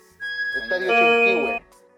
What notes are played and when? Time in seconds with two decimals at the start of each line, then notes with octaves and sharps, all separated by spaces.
0.20 G#6
0.89 A#3 D#7